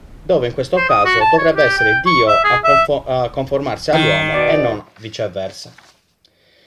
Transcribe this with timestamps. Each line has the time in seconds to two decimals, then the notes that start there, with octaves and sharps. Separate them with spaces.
0.76 C5
0.89 D#6
1.05 F#4
1.21 A5
1.38 C#5
1.55 G4
1.78 G5
2.06 C#6
2.28 E5
2.44 G#4
2.64 E5
3.93 D#3
4.33 B2 D5